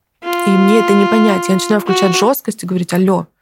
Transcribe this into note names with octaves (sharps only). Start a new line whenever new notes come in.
F4
F#4